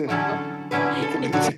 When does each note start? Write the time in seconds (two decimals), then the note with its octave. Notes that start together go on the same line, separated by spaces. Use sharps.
0.09 D3 F#3 C#4 E4 A4
0.71 D3 F#3 C#4 E4 B4
1.02 A4
1.33 D3 F#3 F#4